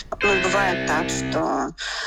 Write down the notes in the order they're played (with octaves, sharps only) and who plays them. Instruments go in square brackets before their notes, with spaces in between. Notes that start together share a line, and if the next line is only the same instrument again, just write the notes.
[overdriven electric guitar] C2 C5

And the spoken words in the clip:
Ну, бывает так, что